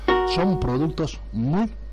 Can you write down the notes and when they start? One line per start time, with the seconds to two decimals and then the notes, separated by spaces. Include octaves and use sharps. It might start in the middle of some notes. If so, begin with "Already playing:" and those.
0.08 F#4 A#4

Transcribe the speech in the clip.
Son productos muy